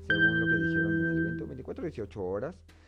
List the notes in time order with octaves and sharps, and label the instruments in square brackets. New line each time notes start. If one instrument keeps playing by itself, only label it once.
[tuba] E3 [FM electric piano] G6